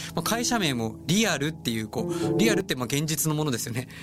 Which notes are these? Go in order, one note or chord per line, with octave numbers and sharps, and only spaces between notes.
E3
F3
E3
D3 F3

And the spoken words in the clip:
まあ、会社名もリアルっていう、こう、リアルってまあ現実のものですよね。